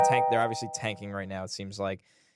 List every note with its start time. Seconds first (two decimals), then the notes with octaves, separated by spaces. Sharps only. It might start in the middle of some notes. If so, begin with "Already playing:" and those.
Already playing: B4 D#5 G5 A#5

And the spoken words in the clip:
to tank. They're obviously tanking right now. It seems like